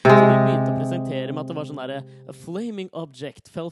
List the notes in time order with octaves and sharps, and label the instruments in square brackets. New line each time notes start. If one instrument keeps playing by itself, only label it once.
[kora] C3 G#3